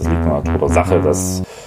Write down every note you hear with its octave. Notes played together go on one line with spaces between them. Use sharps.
E2
E2
E2
F#2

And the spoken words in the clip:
Das liegt in der Natur der Sache, dass